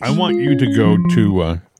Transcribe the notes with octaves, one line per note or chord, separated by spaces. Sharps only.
G#3
F4
C#4
C#4
F3
F3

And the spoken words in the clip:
I want you to go to uh,